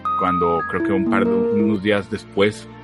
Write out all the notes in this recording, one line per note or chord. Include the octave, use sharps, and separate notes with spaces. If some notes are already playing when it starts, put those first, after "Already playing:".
D#6
D#6
G#6
E4
A#3
A#4
E4